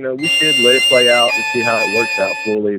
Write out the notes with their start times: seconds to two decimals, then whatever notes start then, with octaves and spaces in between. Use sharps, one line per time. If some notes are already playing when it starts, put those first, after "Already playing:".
0.22 C7 F7
1.31 A5 D#7